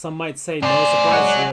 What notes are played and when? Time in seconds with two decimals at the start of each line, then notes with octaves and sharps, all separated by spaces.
0.62 A2 C5 D5 G#5
1.12 G#3 F#4 C#5 F#5